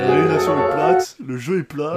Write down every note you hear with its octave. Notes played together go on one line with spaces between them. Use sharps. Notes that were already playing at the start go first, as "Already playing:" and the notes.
Already playing: F#4
G#4
G#4
A4
C#5
A4
F4
F#4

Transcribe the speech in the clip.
La réalisation euh, est plate, le jeu est plat.